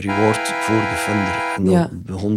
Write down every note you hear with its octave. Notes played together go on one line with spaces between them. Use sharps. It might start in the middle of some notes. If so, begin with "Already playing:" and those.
E4 B4 F5 G5 G#5 A#5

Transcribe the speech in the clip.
reward voor de funder. En dat Ja. begon